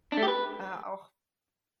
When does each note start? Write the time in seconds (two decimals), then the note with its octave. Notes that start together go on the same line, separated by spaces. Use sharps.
0.12 D4
0.17 A3
0.23 G4
0.28 B4